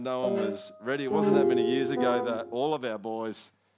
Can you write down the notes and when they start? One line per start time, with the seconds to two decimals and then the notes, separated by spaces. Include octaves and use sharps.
0.23 G3 D#5
1.11 G#3 G#4
1.21 G4
1.32 F4
1.42 G#4
1.97 B3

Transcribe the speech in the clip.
No one was ready. It wasn't that many years ago that all of our boys